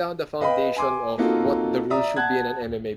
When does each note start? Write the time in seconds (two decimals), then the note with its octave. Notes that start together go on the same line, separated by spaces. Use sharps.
0.41 B4 D#5 F5 G5 B5
0.77 G#5 C6 D6
1.18 A#3 C4 D#4 F4 F#4 A4
1.90 D5 E5 A#5 D#6
2.16 F#5 A5 F#6 G#6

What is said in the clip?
down the foundation of what the rules should be in an MMA